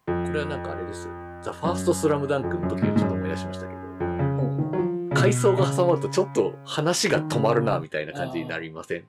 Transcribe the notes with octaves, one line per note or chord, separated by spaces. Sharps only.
F2
F#2
F2
F#2
G#2
G#2
F#2
F2
C#3
C#3
D#3
F#3
F3
C#3
B2
C#3
D#3
C#3
C#3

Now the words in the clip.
これはなんかあれですよね。ザ・ファーストスラムダンクの時をちょっと思い出しましたけど、ほうほうほ階層が挟まるとちょっと話が止まるな、みたいな感じになりません？